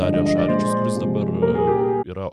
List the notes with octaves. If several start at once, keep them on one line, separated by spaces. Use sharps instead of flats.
G2 D3 F3 G#3 D#5
D#5
D#5
D5
A#2 G#3 C5
C3 F3 G#3
A#2 G3 A#4
G#4
G4
G#4